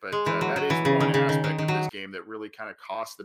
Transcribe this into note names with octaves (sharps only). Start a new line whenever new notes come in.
G#3
E3
F#3
F#3
E3
C#3
D#3
C#3
D#3
D#3
D#3
F#3